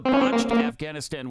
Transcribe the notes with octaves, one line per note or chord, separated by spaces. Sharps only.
C4
C#4
C4
A#3
A#3